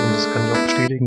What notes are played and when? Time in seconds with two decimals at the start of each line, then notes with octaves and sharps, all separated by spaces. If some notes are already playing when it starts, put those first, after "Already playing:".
Already playing: G#3 D4
0.08 A3
0.54 B3 E4
0.69 E4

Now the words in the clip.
und das kann ich auch bestätigen.